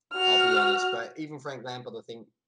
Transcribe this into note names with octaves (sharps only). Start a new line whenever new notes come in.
F#4 F6